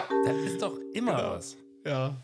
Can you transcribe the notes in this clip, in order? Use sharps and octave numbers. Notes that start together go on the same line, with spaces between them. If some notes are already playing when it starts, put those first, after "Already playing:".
C#4 G4 A#4 A5